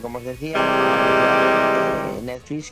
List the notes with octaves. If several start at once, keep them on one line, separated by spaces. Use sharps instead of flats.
C3 D#3 E3 G3 G#3